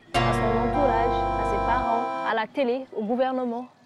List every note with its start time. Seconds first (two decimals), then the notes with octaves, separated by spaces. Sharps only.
0.14 G1 B2 A#3 F4 C#5 E5
0.73 C4 E4 G5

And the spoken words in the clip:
à son entourage, à ses parents, à la télé, au gouvernement.